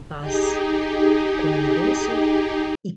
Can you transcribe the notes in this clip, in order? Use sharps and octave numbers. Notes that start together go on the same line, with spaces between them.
D#4 G4 G#4